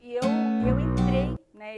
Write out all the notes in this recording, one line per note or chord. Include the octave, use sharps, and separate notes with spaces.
A3 B3 C#4
B1
F#3 G4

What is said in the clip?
E eu eu entrei, né?